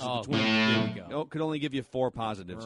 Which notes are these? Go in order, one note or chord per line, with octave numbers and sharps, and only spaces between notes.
A2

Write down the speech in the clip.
Oh, the twin God, here we go. Oh, could only give you four positives.